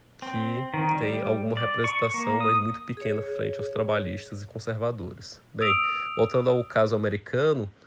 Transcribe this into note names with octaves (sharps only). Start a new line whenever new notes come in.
C4
D#3
G3
D5
C#6
A#3
D#6
G#4 C#5
D#6 E6 D7 F7